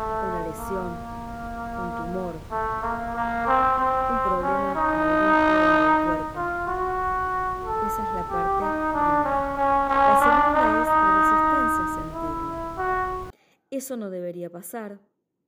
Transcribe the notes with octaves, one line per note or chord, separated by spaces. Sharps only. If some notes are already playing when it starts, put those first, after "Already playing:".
Already playing: A3
A#3
A3
A#3
A#3
C4
C4
C#4
D#4
F4
F#4
A4
G4
D#4
D4
C#4
C#4
C#4
D4
D#4
D#4
E4
F#4